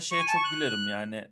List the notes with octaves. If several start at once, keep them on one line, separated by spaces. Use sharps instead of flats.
C#6
G#5
A5
C#6
F#6